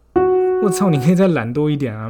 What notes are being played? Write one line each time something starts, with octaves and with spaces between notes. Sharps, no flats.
F#4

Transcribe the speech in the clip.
我操，你可以再懒多一点啊！